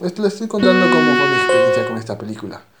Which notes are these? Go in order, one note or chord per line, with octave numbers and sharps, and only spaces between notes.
B3 F#4
C5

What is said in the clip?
Esto le estoy contando cómo fue mi experiencia con esta película.